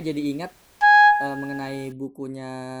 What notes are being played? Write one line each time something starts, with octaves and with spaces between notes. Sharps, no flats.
G#5